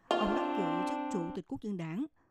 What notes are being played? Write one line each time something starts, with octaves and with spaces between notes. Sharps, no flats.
C4 D4 F4